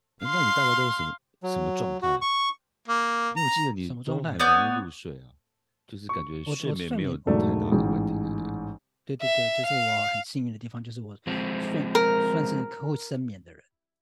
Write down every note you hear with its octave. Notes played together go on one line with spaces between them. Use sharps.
F5 C6
F#3
F#4
C#6
A#3
A#5
B3 C#5 D5 G6
C#6
E1 G#2 F#3 A3 A4 D5
A1 G#2
E5
F5
F3 G#3 C4
A#4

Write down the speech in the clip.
那你大概都是什么？什么状态啊？因为我记得你都很容易入睡啊，就是感觉睡眠没有太大的问题，对不对？对对对，这是我很幸运的地方，就是我睡算是会深眠的人，